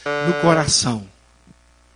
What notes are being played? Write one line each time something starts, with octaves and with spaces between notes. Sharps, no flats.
D3